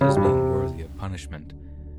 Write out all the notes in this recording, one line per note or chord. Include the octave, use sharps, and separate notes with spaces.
C#3
G3
G2
C3